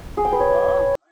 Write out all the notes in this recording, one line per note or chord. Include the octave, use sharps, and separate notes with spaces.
G#4
G5
B4
C#5